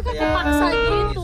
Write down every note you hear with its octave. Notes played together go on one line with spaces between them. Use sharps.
D#4
D4
A#4
G#4